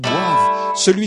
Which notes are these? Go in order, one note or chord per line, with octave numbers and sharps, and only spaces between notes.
G3 A3 E4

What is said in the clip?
boive. Celui